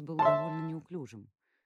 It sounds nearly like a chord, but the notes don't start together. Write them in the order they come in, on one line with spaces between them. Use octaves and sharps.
A5 C6 E5